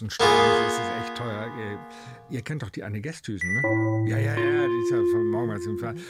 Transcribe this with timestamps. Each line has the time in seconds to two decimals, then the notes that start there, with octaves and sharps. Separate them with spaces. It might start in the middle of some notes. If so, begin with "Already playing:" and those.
0.20 A#3 B3 F4 G#4
3.41 B6
3.64 A2
4.37 F4